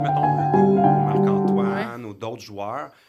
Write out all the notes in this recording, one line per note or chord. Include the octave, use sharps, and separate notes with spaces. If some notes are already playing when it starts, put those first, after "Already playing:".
Already playing: D3 F5
G5
D3 G#5
G5
G3 G#5
F5
D3 G5
G3
G3